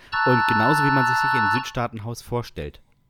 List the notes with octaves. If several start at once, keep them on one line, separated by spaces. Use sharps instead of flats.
A5 A#5 C#6 E6 F#6 A6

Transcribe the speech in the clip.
Und genauso wie man sich sich ein Südstaatenhaus vorstellt.